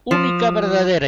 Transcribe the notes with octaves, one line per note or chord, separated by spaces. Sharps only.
F3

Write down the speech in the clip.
única verdadera